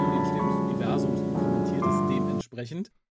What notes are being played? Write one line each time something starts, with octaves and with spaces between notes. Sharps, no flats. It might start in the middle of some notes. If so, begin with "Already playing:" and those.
Already playing: F#2 D3 F3 G#3 C#4 A5 B5
A5 B5
F#2 D3 F3 G#3 C#4 B5 C#6
F#2 D3 F3 G#3 C#4
F#2 D3 F3 G#3 C#4
G2 D3 F3 A3 C6 D6